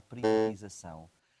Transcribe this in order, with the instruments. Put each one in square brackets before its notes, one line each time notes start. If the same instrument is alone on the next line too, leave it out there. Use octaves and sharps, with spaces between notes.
[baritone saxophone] A2